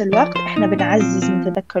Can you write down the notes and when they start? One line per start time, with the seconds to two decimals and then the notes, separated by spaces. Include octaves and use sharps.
0.12 F3 D5
0.35 F3 C5
0.56 A#2 D#4
0.79 A#2 D4
1.00 F3 C4
1.22 F3 C4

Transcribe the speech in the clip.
الوقت إحنا بنعزز من تذكر